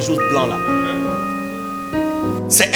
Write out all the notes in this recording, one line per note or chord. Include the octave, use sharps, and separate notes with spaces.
D#6 A#6 D#7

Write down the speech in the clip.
chose blanc là. C'est